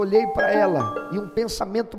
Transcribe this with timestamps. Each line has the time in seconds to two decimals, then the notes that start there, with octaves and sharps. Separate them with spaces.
0.15 G5
0.39 D5
0.54 D4
0.80 D6
0.96 B4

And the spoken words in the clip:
olhei para ela e um pensamento